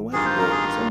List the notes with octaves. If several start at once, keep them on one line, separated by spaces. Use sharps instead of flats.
G2 D#3 A#3 F4 G#4
C5
A#4
G#4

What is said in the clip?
white people, some